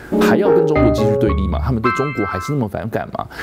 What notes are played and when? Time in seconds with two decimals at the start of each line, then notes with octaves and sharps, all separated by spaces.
0.12 F#3 A3 D4 D#4 G#4
0.45 C#4 G4 G#4 A#4 G5
0.76 C#2 B2 D4 G4 D#5 C7
0.98 B2 G#4 C#5
1.27 D2 C#6
1.84 C6 D6 E6 G6 C7